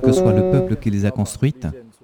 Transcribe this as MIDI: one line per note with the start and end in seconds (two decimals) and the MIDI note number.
0.02 0.15 48
0.16 0.65 54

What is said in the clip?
que soit le peuple qui les a construites